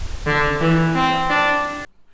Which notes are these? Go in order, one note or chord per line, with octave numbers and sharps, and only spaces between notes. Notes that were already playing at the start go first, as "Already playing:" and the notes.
D3
E3
C4
D4